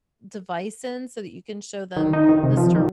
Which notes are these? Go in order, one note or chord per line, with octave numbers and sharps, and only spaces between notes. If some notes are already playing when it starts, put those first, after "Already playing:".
D#3
D#4
D#3
C3
F3
D#3